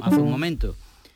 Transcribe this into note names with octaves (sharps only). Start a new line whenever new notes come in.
F#3
D4
D3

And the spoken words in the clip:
hace un momento.